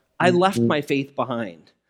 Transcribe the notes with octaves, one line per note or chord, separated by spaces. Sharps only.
B2
A#2